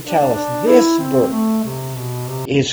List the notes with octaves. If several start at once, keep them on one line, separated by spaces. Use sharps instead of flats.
D4
D4
E4
C4
A3
C3
B2
C3